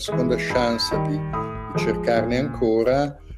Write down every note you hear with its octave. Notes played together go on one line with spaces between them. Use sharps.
E3 G#3
G2
D#3 G3
A2 D#6
F3 G#3
A#2